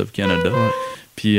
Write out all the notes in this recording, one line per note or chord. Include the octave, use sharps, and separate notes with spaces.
B4
C5